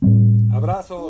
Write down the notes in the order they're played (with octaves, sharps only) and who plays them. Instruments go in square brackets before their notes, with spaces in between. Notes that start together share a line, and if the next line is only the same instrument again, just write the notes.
[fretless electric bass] A2 G3 C4